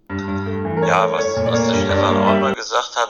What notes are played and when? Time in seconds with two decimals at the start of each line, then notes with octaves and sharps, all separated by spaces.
0.10 G2
0.28 G2
0.46 A3
0.65 E3
0.77 A#4
0.82 A3 C#5
1.00 A3
1.18 A3 C#5
1.36 A#2
1.46 D5
1.54 A#3 C#5
1.73 G2
1.90 G2 D5
2.08 A#3
2.27 G3 E5